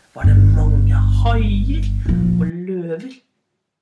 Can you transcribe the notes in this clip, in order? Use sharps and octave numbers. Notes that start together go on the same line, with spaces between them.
G1 G2
A#2 F3